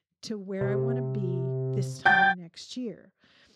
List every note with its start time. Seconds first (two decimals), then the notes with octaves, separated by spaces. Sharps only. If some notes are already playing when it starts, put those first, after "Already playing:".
0.61 C3
2.05 G5 G6 A6